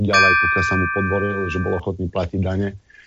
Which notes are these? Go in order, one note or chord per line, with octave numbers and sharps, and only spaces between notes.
D6 G6 A6 D7 D#7